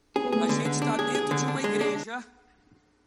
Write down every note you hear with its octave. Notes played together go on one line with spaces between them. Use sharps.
C#4 G#4
B3
A3 G#4
G#3 B3
D3
D3
D4
G#4
G#4
D3
D4
G#3
D4